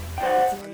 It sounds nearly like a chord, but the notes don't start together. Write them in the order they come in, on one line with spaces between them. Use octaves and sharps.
G5 D5 C5 F#5